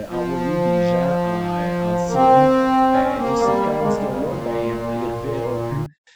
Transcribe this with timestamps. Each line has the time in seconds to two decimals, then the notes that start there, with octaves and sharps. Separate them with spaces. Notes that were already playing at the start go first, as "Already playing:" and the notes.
0.08 F3
2.08 A#3
2.14 C4
2.92 C#4
3.04 C4
3.18 A#3
3.42 G3
3.68 A#3
3.81 G#3
3.95 G3
4.08 C#3
4.21 A#2
5.23 A#2
5.48 A#2